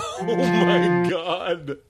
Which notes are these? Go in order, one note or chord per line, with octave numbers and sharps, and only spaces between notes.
F3